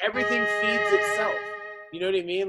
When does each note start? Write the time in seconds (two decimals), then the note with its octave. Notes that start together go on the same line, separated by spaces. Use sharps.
0.14 G#4 D#5